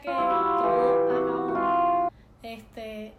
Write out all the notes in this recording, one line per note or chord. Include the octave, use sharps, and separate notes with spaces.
F4
G3 E4
F#4
F4
E3 G4
G4
C3 F#4
F#4
C3 F4